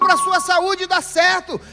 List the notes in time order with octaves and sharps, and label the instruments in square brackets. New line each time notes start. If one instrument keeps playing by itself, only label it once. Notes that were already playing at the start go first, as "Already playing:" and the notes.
[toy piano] C#6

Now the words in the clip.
para a sua saúde dar certo,